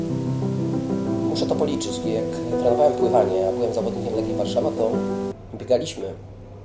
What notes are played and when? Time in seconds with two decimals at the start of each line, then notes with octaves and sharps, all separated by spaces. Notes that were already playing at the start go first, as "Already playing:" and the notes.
Already playing: E3 G3
0.09 C3
0.26 C3
0.42 G3
0.58 E3
0.73 C4
0.90 G3
1.06 A2
1.22 E4
1.39 C4
1.55 G3
1.71 E4
1.87 B3
2.03 E3
2.19 B4
2.35 E4
2.51 B3
2.67 F#4
2.83 B3
2.99 F#3
3.16 F#3
3.31 F#4
3.47 B3
3.64 B3
3.80 G3
3.96 A2
4.13 A2
4.29 B3
4.45 G3
4.61 E4
4.76 B3
4.93 G3
5.09 G4